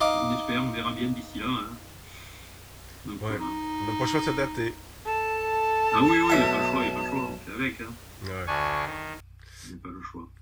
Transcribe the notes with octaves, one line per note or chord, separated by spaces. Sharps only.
D#4 F5 D6
D#4
A4 A5
B1 E5 F#5
D2 D4 G#5 C#6
D#3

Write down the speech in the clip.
on espère, on verra bien d'ici là. hein. Donc, Ouais. voilà. On n'a pas le choix de s'adapter. Ah oui, oui, il n'y a pas le choix, il n'y a pas le choix, on fait avec. Hein. Ouais. Il n'y a pas le choix.